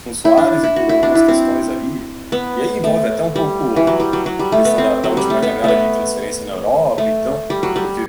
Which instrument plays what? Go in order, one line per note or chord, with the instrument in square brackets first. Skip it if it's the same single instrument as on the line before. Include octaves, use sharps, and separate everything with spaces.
[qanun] E4
D4
E4
F#4
E4
D4
E4
C4
B3
A3
G3
E3
F#3
G3
F#3
F#3
G3
A3
B3
C4
F#3
G3
A3
B3
A3 B3
A3
G3
F#3
G3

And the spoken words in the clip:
com o Soares e por algumas questões ali, e aí envolve até um pouco a questão da, da última janela de transferência na Europa, então, porque